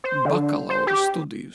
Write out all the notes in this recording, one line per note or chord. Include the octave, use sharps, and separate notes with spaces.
C5
D3
C5
G4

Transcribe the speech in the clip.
bakalaura studiju